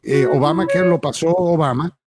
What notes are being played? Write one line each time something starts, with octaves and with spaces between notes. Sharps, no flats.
F#4
E4
C#5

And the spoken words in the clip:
Eh, Obamacare lo pasó Obama.